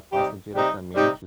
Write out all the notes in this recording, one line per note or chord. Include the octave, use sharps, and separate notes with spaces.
C3 G3 D#4 G4
C3 G3 D#4 G4
C3 G3 D#4 G4